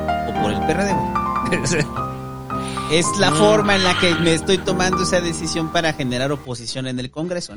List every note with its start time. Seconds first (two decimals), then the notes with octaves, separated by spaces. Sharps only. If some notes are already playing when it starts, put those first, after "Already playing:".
Already playing: D#2 D#3 G3 D#5
0.08 F5
0.35 D#2 D#3 G3 G5
0.62 G5
0.89 C2 A#2 F3 A5
1.15 D6
1.26 C6
1.36 D6
1.43 C2 A#2 F3
1.96 C2 C3 G3 D#6
2.50 C2 C3 G3 D#6
2.77 D6
3.04 G2 D#3 G3 C6
3.31 D6
3.58 G2 D#3 G3 D#6
3.72 F6
3.84 D#6
3.98 F6
4.12 D#2 D#3 G3 F6
4.66 D#2 D#3 G3
4.93 D6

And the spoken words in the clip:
o por el PRD, güey. es la Mm. forma en la que me estoy tomando esa decisión para generar oposición en el Congreso,